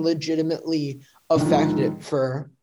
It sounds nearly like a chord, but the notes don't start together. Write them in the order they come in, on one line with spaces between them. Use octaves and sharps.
D3 D#3 F3 G#2